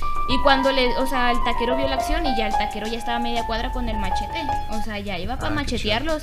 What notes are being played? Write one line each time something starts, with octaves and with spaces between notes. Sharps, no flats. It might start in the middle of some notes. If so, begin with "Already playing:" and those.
D6
D6
B5
A#5
B5
A#5
D6
C6
B5
A#5
E5
F5
G5
G#5
A5
A5
A5
G#5
A5
G#5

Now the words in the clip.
Y cuando le, o sea, el taquero vio la acción y ya el taquero ya estaba a media cuadra con el machete. O sea, ya iba para Ah, machetearlos.